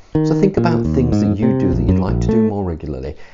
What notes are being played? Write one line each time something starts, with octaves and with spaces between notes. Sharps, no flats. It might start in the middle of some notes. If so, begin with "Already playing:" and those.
D#3
A#2
D#2
G#2
C3
A#1
F#2
A#1
A3